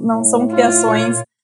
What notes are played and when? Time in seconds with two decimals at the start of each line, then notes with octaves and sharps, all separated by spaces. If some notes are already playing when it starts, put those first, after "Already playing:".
0.12 A2
0.51 F4
0.88 A#2 C#5 G#6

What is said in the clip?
não são criações